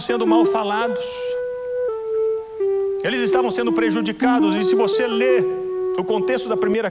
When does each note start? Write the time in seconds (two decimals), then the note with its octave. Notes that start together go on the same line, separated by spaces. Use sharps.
0.09 F#4
0.27 E4
0.45 G4
0.81 B4
1.88 A4
2.60 G4
3.32 F#4
3.50 F#4
3.68 E4
3.86 D#4
4.21 C4
4.39 D#4
4.57 F#4
4.75 G4
4.93 A4
5.11 G4
5.29 F#4